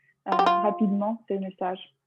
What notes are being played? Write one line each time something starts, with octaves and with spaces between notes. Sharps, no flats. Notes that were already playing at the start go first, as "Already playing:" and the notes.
F4
G4
F4